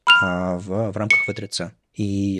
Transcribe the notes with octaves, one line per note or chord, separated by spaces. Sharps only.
B5 F6 F7
C#7